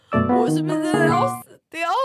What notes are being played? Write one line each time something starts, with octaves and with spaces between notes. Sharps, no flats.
F#2 B2 A3 D5 E6
B3 F4 F#4
D#3
D#4 D#5
D3 A#3 E4 G#4
A#2 F#5 C6 D6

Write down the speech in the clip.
我是不是真的要死掉